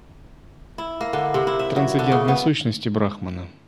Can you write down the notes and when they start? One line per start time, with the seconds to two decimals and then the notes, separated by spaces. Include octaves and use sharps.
0.78 E4
1.01 A#3
1.13 D3
1.34 C3
1.47 E4
1.59 E5
1.76 F#3
1.99 D3
2.12 C#3
2.28 B3